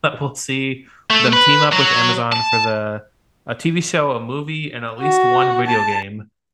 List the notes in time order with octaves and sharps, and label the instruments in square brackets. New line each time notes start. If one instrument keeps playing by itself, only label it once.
[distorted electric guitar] A3
B4
F#3
A5
[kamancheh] F#4
A5